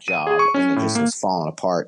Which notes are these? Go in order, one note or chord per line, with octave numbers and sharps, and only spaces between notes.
D#7
G#4
C#6
C#4
A2
A#3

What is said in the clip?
job and it just was falling apart.